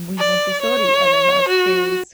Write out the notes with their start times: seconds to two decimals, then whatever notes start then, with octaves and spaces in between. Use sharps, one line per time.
0.19 D5
0.62 C#5
1.48 F#4